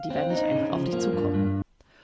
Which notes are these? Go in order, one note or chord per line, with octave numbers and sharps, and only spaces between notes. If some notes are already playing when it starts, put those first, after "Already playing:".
Already playing: F5
C4
D#4
C#3
F3
A#3
G2
G2